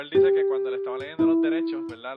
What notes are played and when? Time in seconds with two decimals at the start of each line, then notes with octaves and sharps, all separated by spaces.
0.15 G4
1.19 E4